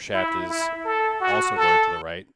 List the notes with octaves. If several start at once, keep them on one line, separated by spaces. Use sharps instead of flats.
E4
E4
A4
F#4
A4